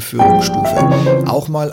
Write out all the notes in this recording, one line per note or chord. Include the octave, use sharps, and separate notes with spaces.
A#1 G#2 G3 G5
E5
F2 C#3 E3 C#5
C#5
C5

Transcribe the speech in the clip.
Führungsstufe auch mal